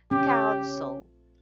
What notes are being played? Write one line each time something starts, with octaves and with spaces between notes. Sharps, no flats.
C#4 G4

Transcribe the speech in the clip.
Council.